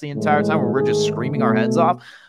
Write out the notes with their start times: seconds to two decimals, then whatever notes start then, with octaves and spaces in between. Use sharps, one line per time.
0.14 A2 E3 G#3
0.73 G#2 D#3 A3 G#4
1.33 B2 A3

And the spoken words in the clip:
the entire time where we're just screaming our heads off.